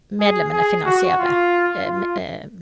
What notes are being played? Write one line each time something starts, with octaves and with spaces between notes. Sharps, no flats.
G#4
G#4
F#4
F4
F4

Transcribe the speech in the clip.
medlemmene finansierer eh, eh,